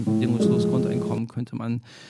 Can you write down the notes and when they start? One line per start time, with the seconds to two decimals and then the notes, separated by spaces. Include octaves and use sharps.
0.07 A2
0.40 G#3
0.45 F3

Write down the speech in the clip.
ein bedingungsloses Grundeinkommen, könnte man